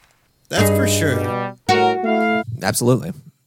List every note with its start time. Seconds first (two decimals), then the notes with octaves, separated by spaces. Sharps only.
0.57 G2 D#4 G#4
1.09 B2 G3
1.69 A2 F#4 A#4
2.04 A3 E4 F5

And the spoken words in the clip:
that's for sure. Absolutely.